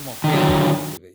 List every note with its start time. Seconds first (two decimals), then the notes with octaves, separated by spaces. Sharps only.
0.24 D#3
0.28 D3
0.33 F#3